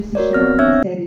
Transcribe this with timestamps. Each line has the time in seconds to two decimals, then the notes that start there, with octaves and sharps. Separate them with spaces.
0.15 F#4 A#4 C#5 D5
0.33 B3 C4 F6 A#6
0.59 C4 D4 C#5 E5 E6 G#6